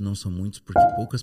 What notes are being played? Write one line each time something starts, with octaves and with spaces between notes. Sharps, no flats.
F5